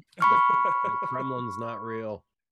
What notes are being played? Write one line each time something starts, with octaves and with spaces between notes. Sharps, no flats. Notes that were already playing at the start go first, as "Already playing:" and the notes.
B5 C#6 F6